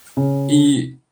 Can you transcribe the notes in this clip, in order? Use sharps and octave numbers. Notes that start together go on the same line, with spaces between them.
C#3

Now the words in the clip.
e,